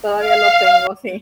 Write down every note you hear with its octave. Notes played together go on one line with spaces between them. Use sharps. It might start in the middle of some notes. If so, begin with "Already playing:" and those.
F5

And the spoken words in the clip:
todavía lo tengo, sí.